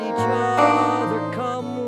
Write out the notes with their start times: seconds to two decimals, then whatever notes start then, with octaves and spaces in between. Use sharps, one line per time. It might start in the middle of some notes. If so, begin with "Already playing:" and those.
Already playing: A#3 C4 D#4
0.17 F#4
0.57 A#3 D4 D#4
0.99 C5